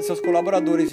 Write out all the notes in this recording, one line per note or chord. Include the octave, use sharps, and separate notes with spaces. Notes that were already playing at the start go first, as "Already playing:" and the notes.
Already playing: G#4
F4
D#4